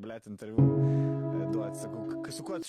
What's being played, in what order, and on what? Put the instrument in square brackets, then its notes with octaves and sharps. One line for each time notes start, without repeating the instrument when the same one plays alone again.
[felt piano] C#3 [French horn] E4